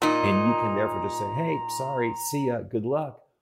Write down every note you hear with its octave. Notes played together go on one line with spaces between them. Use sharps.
A#2 D#4 A#5